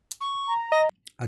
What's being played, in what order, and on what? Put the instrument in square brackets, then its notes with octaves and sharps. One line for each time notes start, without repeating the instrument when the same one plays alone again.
[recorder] C#6
[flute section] A#5
[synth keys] D#5 [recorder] A#6